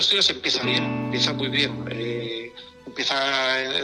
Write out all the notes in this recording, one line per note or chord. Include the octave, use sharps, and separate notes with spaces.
B2 A3 D4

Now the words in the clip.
a Asturias empieza bien, empieza muy bien. Eh, empieza